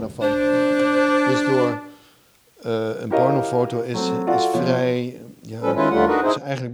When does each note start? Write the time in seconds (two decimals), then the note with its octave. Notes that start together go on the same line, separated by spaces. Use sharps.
0.21 D4 C5
3.10 E4 G4 A#4 C#5 D#5 F5
3.94 F#3 A3 C4
4.27 F4 F#4 A4 D5 F#5
4.53 B2 F3 F4 C#5
5.62 F3 G3 C#4 A4 B4
5.75 D#3 G#3 C#4 E4 F4 B4
5.90 D#2 D3 G3 A3 F4 F#5
6.07 D4 D#4 F#4 A#4 B4
6.23 D#4 E4 G#4 C5